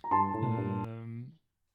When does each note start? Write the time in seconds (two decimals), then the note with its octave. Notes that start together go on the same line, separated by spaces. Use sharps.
0.04 A#5
0.11 G2 A5 C6
0.34 A2
0.58 G2